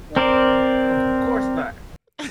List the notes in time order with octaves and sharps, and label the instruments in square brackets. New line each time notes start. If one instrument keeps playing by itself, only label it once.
[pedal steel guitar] C4 A#4 C5 D5